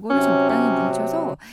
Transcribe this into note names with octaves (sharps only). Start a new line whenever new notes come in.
C3 F#3 C#4
C#4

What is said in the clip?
요거를 적당히 뭉쳐서